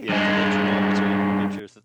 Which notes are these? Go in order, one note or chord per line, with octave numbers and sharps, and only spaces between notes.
G2 G#3